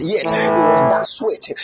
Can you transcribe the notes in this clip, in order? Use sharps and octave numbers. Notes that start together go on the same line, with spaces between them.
A2 E3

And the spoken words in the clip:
Yes it was that sweat